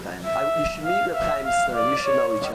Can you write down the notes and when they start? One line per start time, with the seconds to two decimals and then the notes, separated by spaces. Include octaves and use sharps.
0.24 E5
0.84 F5
1.13 E5
1.44 F5
1.75 D5
2.04 C#5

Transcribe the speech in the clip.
Chaim. I, you should meet Reb Chaim Stern. You should know each oh.